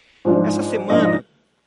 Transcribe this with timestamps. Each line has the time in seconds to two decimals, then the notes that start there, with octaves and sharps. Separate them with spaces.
0.25 G#2 F3 G#3 D4 F4
0.90 G#2 F3 G#3 D4 F4 D#5